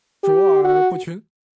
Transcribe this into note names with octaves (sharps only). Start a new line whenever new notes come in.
G4
F#4